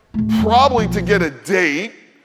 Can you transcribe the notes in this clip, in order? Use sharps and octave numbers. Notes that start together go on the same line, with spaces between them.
D1 A3
F2 G3
B1 F3